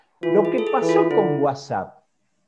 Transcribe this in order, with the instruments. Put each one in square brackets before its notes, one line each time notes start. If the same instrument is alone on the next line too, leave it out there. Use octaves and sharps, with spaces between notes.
[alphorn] E3 [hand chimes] F4
[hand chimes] G#4
A4
G#4
[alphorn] E3
[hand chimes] F4
[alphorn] D3 [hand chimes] E4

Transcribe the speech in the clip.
Lo que pasó con WhatsApp,